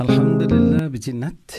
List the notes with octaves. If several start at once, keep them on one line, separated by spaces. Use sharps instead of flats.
C3 G#3
F2 A#3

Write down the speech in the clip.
Alhamdulillah, bietjie nat.